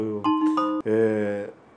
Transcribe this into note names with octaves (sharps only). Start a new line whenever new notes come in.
D#4 A5 C6
D#4
C5 B5 D#6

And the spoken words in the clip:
Eu, é...